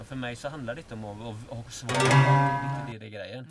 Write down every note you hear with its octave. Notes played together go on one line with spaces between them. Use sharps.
B2
C3
G3
A2
C#3